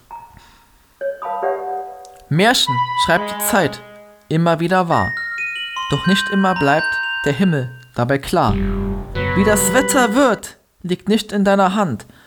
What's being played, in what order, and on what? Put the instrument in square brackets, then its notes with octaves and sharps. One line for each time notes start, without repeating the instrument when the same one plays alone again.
[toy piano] A#5
C#5
B4 F5 A5 B5 D#6
G4 B4 C#5 D5 E5 F#5
[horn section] B5
G#3
[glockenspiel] A#6
F6
D#7
F#7
C6
F#7
G6
A#5
G6
F7
[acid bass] F1 [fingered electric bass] G2 G3
[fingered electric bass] F#1 B2 [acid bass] F#3 [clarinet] B4
[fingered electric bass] G3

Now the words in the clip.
Märchen schreibt die Zeit immer wieder wahr, doch nicht immer bleibt der Himmel dabei klar. Wie das Wetter wird, liegt nicht in deiner Hand.